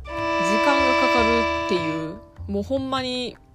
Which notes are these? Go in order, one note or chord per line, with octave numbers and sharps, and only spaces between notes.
E4 D5